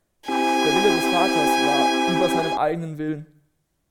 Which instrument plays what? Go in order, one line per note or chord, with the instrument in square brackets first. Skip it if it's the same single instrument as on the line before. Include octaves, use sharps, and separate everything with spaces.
[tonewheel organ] C4 E4 G4 [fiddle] G#5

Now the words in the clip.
Der Wille des Vaters war über seinem eigenen Willen.